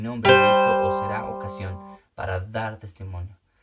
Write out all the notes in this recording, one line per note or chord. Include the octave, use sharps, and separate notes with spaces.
G3 C5